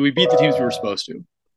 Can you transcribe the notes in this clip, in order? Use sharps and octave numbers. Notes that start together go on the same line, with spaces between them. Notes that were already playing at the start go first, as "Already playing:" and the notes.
B4 C#5 D#5 E5 F#5